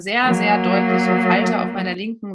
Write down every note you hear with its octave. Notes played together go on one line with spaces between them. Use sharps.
F#3 A#3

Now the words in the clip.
sehr, sehr deutliche Falte auf meiner linken